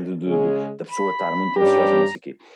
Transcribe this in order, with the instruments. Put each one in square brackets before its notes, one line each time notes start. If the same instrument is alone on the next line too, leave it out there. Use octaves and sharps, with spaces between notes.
[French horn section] C#3 G#3 C#4 G#4
[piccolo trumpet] B5
[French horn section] G2 G3 C#4 G4 [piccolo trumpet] A#5